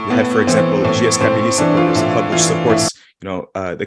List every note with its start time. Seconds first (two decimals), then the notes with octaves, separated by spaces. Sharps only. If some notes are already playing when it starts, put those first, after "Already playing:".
Already playing: A2
0.10 A2 B3
0.47 E3 C4
0.84 A2
1.21 A2 C4
1.58 E3 D4
1.77 F4
1.95 A2 E4
2.32 E3 F4
2.70 A2 E4